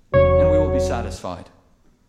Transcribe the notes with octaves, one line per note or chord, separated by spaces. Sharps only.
E1 C3 F#3 D4 C#5